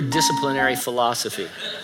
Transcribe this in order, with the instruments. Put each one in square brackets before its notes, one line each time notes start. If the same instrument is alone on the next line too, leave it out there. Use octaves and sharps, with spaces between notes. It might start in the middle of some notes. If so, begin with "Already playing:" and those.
Already playing: [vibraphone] A3 C#4 E4 A4
[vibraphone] A3 [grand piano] A#5
[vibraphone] C#4 E4 A4 [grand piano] F#5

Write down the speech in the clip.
disciplinary philosophy.